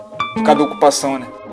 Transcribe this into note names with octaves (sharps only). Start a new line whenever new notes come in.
D6
A3
D6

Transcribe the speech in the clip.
de cada ocupação, né?